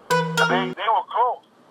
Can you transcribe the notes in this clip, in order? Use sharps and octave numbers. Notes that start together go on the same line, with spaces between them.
E3 B4
A#4
B3 F#4 A#4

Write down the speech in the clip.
'Cause they they were close.